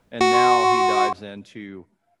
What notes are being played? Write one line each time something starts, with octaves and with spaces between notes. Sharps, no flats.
F#4
F#5 C6 C#6